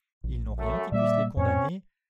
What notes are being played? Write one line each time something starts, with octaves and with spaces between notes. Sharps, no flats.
A#1
F#2 A3
A#2 G3 A#3 D5 E5
F2 A2 C4 C#4 C#5